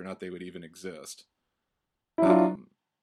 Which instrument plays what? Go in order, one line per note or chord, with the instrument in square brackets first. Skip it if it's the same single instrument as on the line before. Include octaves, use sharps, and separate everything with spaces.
[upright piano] E4
F#3
D4
F4